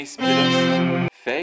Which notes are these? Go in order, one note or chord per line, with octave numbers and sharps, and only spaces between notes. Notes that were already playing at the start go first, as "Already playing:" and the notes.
C3 F3 C4 C5